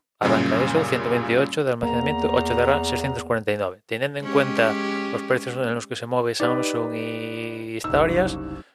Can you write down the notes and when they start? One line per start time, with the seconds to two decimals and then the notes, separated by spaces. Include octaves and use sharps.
0.23 F#2 A#2 C#3 G3
1.83 E2 A#3 A#5
4.23 G#3 C#4 G4
6.40 D#4 G4 B4 D5
7.84 F#1 C2 D#4 E6